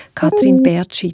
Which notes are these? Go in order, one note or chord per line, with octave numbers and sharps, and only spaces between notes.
D#4
G#4
C4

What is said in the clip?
Katrin Bertschi.